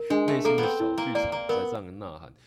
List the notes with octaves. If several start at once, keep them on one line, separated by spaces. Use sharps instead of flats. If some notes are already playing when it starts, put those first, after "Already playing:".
Already playing: A#4
G#3 D4
A3
A#3 A4
B3
C4
E4
A#3
A#3 D5
A#3
B3 A#4